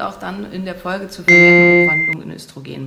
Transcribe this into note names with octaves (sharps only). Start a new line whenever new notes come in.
F3 C7